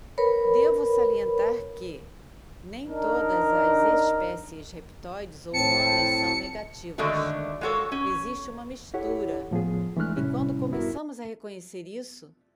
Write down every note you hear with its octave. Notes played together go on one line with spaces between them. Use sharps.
A#4 B4 C#5 B5
D4 D#4 A#4
A2 C4 A5 C#7
D3 D#3 G#3 A3 D4 F#4
G#3 A#3 F#4 A4 C#5
C#4
E4 G4 A4 C#5 F#5
A2 F3 B3 G#4
E3 G#3 A3 D4 F6 F#6
A2 C3 G3 C#4 E4
G2 B3 E4 F#4 A#4